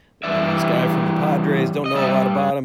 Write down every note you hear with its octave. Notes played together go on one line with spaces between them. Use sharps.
G2 E3 G3 D5 E5
D#5
G2 E3 G3 D5 E5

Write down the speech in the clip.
you know, this guy from the Padres. Don't know a lot about him.